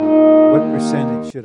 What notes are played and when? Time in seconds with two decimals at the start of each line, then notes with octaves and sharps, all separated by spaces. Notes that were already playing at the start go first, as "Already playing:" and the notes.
Already playing: A#2 G#3 D#4
0.50 D#2 D#3 A#3